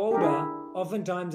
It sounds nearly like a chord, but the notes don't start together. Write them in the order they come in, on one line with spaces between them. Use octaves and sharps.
G4 A#4 D4 G#4 E4